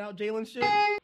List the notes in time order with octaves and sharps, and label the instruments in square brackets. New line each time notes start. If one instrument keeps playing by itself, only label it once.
[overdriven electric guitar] G#4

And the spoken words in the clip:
out Jalen's shit?